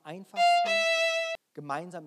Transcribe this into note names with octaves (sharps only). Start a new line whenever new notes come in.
F5
E5